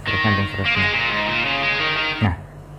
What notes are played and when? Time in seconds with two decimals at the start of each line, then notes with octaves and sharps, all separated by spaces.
0.08 D#3
0.66 A#3
0.76 G#3
0.94 A#2
1.11 G#2
1.28 A#2
1.46 C#3
1.62 G#3
1.80 D#3
1.97 D#3